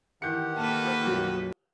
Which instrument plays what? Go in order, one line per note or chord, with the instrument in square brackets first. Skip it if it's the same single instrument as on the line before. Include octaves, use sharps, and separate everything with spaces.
[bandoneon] D#3 G4 F#5 [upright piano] E3 G6 C#7
[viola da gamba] A#3 A4 B4 [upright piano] A5 F6
[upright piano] B1 F#2 F3